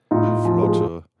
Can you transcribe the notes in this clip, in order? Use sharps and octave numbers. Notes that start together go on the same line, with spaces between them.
A2 D#4 F4
A2
F3
G#3